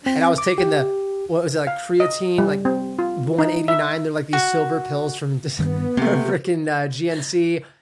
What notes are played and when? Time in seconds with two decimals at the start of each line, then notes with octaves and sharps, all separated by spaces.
0.06 C4
0.38 D6
0.58 G4
1.67 F5
2.00 D#5
2.38 G3
2.65 C4
2.99 F4
3.39 D#4
3.68 E5
4.33 F#4
5.59 G2 D#3 B3
5.97 C3 A3 A#3